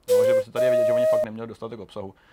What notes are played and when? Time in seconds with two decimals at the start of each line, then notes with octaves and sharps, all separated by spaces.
0.09 B4
0.24 C5
0.57 D#5